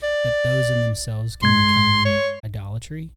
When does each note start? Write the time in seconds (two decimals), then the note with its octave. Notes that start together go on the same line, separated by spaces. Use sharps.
0.03 D5
1.42 G2 G#3 C6 G#6
2.05 C#5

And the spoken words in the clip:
that those in themselves can become idolatry.